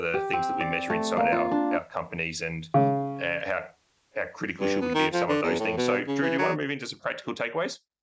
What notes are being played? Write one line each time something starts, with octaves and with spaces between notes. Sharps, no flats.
G4
C4
D5
A3
A#3
F4
D4
C#3
G2
B3
D#3
F3
D3
E2
A2
B2
C#3
E3
F#3